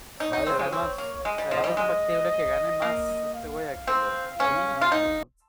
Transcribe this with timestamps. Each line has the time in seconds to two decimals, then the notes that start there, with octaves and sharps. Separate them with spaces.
0.20 D#4 C#5
0.33 D#4
0.47 C4
0.59 G#3
0.72 C4
0.98 A#3
1.25 G#3 D#5
1.38 G3
1.51 F3
1.64 G3
1.77 G#3
2.82 A#3
3.34 F5
3.87 C4
4.40 C#4
4.81 F4
4.92 D#4 F5